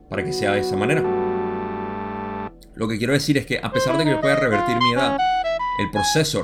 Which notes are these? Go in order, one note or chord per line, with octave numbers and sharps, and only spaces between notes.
F#3 B3 F#4
G2 A3
C5
E4
D#4
D#5
F4
C6
C#4
F#5
E5
B5
G#5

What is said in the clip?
para que sea de esa manera. Lo que quiero decir es que a pesar de que yo pueda revertir mi edad, el proceso